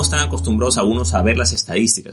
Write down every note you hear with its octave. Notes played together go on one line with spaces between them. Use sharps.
E2 C#4
A#3
E2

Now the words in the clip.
están acostumbrados a unos a ver las estadísticas.